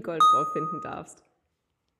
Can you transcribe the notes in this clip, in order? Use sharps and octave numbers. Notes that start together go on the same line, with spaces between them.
D#6